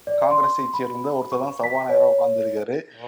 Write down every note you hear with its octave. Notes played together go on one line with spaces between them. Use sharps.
D5
C6
B5
C#6
B6
C#5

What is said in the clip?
காங்கிரஸை சேர்ந்த ஒருத்தர் தான் சபாநாயகராக உட்கார்ந்துருக்காரு.